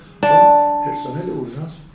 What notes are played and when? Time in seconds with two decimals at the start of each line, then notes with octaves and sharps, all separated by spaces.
0.23 D4 A5